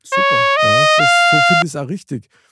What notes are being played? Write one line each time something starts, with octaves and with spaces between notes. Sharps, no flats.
C#5
D#5
F5